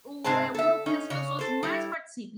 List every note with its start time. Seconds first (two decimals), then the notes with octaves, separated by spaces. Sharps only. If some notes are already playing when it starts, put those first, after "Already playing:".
0.24 G#2 C3 C4 G#4 C5 A5
0.54 A4 E5
0.86 C#4 D#4
1.10 C#3 C#5
1.39 A4 C5
1.63 G3 E4